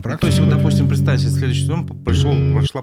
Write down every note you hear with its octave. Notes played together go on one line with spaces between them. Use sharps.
F#2 C#3 G3
F2 C#3 D3
D#3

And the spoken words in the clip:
практике. Ну, то есть, вот, допустим, представьте, следующий сезон пришел, прошла